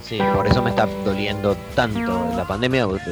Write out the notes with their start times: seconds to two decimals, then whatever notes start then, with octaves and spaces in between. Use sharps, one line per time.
0.20 G3 B4 G5 B5
1.95 A#3